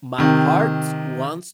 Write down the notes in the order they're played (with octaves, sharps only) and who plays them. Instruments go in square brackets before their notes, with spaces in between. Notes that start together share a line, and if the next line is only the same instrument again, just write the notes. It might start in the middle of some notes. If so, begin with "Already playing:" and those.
[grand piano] C3 D#3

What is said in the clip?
my heart wants